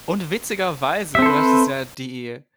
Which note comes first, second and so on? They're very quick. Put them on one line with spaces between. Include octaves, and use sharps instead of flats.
E5 C4 A4 C5 B4